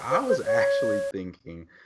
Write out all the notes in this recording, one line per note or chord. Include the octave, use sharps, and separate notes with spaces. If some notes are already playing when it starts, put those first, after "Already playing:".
C5
C5
C#5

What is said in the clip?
I was actually thinking